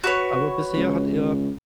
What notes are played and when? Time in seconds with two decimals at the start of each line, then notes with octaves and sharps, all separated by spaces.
0.04 F#4 B4 C#5
0.77 C#2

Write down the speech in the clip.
Aber bisher hat er